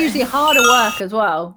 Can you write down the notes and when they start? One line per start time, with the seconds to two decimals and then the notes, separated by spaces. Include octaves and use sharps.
0.48 F#7
0.53 E7
0.59 F6
0.64 D#6
0.70 F7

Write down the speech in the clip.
usually harder work as well.